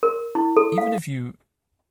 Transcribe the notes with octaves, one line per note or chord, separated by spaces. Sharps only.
A#4
E4
A4
F5